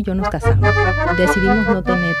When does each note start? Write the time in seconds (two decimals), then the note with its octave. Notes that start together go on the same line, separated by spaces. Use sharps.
0.22 G#3 G#4
0.43 A#3 A#4
0.63 G#3 G#4 D5
0.76 G#4
0.83 F#3 F#4
0.98 D#4
1.05 F3 F4 B4
1.24 D3 D4
1.46 B3
1.66 A#3
1.87 B3 D5